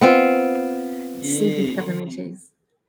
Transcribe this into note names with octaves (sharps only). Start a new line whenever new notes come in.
B3 C4 F4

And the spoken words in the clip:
e... simplificadamente é isso.